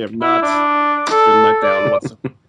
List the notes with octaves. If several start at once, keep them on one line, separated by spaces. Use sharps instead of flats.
E4
D4
A4
D5